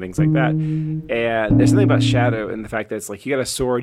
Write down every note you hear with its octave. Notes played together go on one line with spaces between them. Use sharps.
D#3
A#2 G#3 C4 D4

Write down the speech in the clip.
things like that. And there's something about Shadow and the fact that it's like you got a sword,